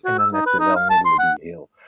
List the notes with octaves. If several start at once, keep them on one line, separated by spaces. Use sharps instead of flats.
F#4
E6
D#4
B4
D#4
F5
A5
C6
F#5